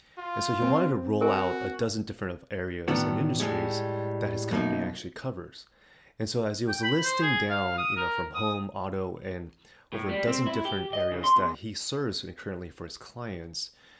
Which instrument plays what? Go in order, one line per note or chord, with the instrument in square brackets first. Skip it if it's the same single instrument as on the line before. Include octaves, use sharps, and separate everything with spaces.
[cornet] F4
[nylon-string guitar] C4
[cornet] F#4 [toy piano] A#4 G#5
[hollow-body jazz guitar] A2 D#3 E3 B3 D4 F#4
A2 G3 G#3
F#2 B2 A#3 C#4 D#4
[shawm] G5
B5
C5
G#4
F5
D#6
A#4
D#6
[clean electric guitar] A2
G3
C4
E4
G4
D#5
C#3
C6
E2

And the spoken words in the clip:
And so he wanted to roll out a dozen different areas and industries that his company actually covers. And so as he was listing down, you know, from home, auto, and over a dozen different areas that he serves currently for his clients,